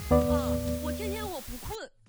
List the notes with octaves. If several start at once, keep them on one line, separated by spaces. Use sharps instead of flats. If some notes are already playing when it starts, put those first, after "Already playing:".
D#2 B3 D5